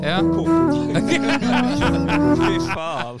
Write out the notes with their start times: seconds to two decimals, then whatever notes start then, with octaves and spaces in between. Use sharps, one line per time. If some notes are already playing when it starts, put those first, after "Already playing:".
Already playing: F#1
0.17 E2 E4
0.44 E4
0.59 B2
0.68 C#4
0.71 D4
0.99 A3 C#4
1.41 F#1 B3
1.70 D4
1.82 E2 C#4
2.09 D4
2.22 B2
2.37 E4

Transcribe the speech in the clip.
Ja? Kort. Fy faen.